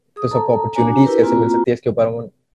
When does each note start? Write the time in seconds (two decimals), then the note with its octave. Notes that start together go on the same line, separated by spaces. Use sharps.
0.16 G#4 D#6
0.31 A4 A5 A#5
0.74 D4 F#4 C#5 G#5 A#5
1.04 E4 G4 A#4 B4
1.23 A#3 C4 F4 F#4 A#5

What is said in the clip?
तो सबको अपॉर्चुनिटीज़ कैसे मिल सकती है इसके ऊपर हम